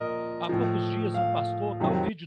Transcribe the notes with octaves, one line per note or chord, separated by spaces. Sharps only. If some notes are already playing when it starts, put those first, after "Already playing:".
Already playing: A#2 F3 A#4 D#5
A2 F3
F5
F2 C3 D#3 F#3